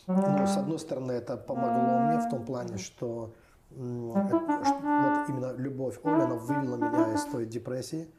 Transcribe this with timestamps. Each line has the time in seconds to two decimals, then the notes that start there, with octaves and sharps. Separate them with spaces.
0.09 F#3
0.15 G3
1.49 A#3
4.15 G3
4.32 E4
4.49 D4
4.65 C#4
4.82 D4
6.06 D4
6.15 E4
6.48 D4
6.81 D4
6.93 D4
6.98 E4
7.15 D4